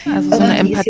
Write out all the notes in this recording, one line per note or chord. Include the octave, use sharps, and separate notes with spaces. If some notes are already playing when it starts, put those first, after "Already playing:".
D3
G#3 D4